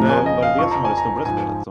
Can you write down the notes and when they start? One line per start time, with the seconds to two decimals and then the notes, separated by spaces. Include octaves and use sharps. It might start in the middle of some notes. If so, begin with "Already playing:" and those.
Already playing: F2 C#3 F3 A#5
0.09 G#5
0.26 D#5
0.42 F5
0.59 F2 F3 C#6
0.71 A#5
0.85 G#5
0.98 A#5
1.25 G#2 F3 G#5